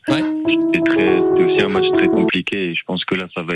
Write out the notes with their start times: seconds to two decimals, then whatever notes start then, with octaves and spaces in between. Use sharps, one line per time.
0.08 D#4
0.45 E4
0.82 E4
0.96 G#4
1.07 F#4
1.32 F#4
1.56 G#4
1.75 F#4
1.93 E4
2.13 A3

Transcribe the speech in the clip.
Ouais. C'était très, c'était aussi un match très compliqué et je pense que là, ça va